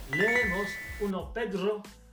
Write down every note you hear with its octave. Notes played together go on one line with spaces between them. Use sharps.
B6
A6
C#7
B6